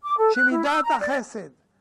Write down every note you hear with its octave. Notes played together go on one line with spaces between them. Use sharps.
D6
A4
F#6
E4
E6
A#5
D5